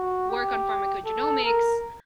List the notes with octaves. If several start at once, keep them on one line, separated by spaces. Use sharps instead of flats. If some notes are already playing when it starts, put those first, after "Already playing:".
Already playing: F#4
G4
A4
A#4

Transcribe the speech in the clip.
work on pharmacogenomics,